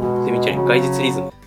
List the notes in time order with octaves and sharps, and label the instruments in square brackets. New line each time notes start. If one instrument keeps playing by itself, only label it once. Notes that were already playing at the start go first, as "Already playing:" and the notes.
Already playing: [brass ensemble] B2 G#3
C#3 F#3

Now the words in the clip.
睡眠じゃない、外日リズムっ